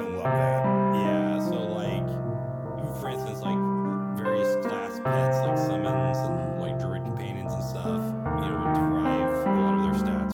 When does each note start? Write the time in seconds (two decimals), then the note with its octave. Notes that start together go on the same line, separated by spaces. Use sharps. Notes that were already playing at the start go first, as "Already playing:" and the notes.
Already playing: A#3
0.25 C3
0.64 G3
1.05 D#4
1.45 F3
1.84 C2
2.24 A#2
2.65 C2
3.05 G4
3.45 G3
3.85 D4
4.25 C5
4.65 A#3
5.05 C3
5.45 D#3
5.86 C3
6.26 F3
6.66 C2
7.05 A#2
7.45 C2
7.85 A3
8.25 D#2
8.65 D#3
9.05 C4
9.46 G3
9.85 D2